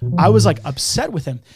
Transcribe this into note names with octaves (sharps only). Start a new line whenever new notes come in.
B2
F3
A2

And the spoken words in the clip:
I was like upset with him.